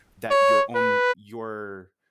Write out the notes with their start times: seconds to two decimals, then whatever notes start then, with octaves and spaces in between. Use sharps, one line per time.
0.31 C#5
0.75 B4